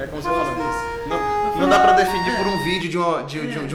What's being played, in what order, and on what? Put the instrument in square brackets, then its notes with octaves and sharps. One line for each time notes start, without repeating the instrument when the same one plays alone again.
[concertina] F4
A#4
G#4
F#4
A#5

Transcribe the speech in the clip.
É como você falou. Desse. Não, falei, não dá para definir é, por um vídeo de uma, de, é, de